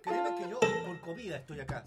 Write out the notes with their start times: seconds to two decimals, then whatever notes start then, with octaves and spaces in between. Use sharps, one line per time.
0.07 F4 A5
0.62 A4 A#6